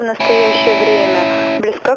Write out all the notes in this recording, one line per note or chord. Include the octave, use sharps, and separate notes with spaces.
C#4 E4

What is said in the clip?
в настоящее время близка